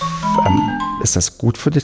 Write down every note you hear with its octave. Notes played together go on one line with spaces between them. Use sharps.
E3 C#6
G#3 B5
A#5
D4 A5
A5
B3
C6